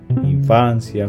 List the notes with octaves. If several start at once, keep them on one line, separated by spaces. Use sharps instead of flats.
B2
C4
C#3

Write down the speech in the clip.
infancia,